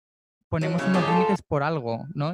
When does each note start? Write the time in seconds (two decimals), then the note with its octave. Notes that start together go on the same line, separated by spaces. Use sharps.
0.61 F3 F#3
0.79 C#3 E4 C#5
0.94 G#2 G3 F4 G#4 A5
1.08 A4